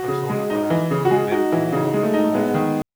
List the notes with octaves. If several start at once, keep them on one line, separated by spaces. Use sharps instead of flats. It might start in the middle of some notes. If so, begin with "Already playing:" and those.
Already playing: F#4
C#3
G#3
D#4
E3
C#3
F#4
G#3 G#4
D#4 F#4
E3 E4
C#3 D#4
G#3
A3
D#4
A3
G#3 B3
D#3